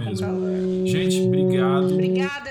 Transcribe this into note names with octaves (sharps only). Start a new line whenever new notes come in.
F#3